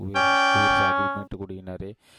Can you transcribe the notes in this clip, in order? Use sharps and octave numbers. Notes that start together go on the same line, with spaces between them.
C#4 D5 G5